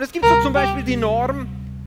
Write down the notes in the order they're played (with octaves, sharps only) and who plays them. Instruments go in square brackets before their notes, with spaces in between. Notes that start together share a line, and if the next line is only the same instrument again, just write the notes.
[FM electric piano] D2 C3 G3 [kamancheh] A#4
[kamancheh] G4
[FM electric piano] C3 G3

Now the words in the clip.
Es gibt so zum Beispiel die Norm